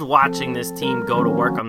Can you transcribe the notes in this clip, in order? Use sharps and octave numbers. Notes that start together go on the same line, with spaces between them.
F3 C4 A4
G3 A#4
D#3 F3 F#3 A#3 C4 C#4
F#4